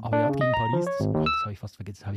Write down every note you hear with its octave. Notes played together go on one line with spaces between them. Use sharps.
D4
C#3
D#5
A#5
F3
C#5
G#1
D#2
E6